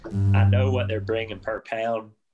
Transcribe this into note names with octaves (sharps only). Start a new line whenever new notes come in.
G2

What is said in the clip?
I know what they're bringing per pound,